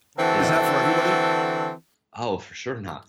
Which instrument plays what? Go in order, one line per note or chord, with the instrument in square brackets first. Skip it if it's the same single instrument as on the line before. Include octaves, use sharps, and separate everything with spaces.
[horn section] D3 E3 C4 F#4 A4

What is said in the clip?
Yeah. Is that for everybody? Oh, for sure not.